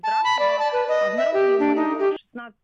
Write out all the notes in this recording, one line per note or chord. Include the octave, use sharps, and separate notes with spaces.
A5
B5
D5
A5
B4
D#5
E5
G4
D4
D#4
G4